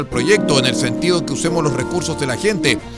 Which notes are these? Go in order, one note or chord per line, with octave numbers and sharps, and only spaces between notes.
F3 G3 D#4 F#4 B4
F3 G3 A#3 C#4 D#5
D#4
D4 F4 A#4
D4
D#4